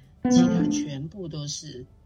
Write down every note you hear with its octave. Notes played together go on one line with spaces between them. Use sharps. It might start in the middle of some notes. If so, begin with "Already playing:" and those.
B3
F3
A3
D4